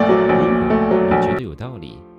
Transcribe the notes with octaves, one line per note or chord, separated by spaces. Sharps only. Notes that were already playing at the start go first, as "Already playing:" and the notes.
Already playing: A#1 A#2 A3 D5
F#3
A#1
A#2
A3
F#3
A#1